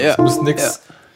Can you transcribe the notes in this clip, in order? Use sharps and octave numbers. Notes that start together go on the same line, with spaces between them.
F4